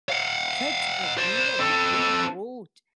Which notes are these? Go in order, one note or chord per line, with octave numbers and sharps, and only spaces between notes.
F5 F#5
C5 D5
C4 A4